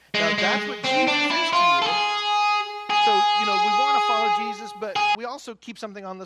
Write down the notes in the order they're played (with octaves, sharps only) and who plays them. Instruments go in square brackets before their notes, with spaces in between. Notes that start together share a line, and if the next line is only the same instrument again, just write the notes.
[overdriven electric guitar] G#3
G#3
C4
D4
E4
F4
A4
G#4
G#4
G#4